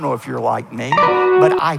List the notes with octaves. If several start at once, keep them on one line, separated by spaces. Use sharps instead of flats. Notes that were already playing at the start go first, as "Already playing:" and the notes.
A#5
D5
B4
F#4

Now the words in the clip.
know if you're like me, but I